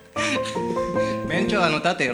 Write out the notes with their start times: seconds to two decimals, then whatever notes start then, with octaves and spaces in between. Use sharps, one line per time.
0.16 A2 D5 D6
0.35 C5 C6
0.55 F3 A#3 A#4 A#5
0.76 C5 C6
0.95 A2 C5 C6
1.35 F3 A#3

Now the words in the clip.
Mencho, anotate.